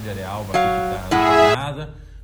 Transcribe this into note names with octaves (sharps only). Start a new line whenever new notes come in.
F#3 F5
A2 E4 G#4 E5 F#5